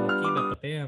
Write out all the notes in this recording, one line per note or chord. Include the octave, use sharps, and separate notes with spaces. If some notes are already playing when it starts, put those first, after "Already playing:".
Already playing: G3 B3 D4 F4
F6
D6
D#6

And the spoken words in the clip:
hoki dapetnya